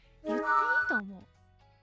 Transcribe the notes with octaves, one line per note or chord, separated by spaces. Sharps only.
D#4 G#4 D#5
A#5 D6 E6 F#6
F#6